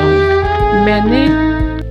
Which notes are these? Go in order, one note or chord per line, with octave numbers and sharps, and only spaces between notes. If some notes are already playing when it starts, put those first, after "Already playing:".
Already playing: G4
G#4
D#4